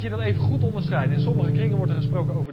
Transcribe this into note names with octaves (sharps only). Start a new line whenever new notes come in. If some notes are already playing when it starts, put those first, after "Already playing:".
Already playing: G#2
G2 A#2
D3
G#2 C3
D#3 G3
D3 F3
C3 D#3
A#2 D3
D3 F3
C3
A#2 D3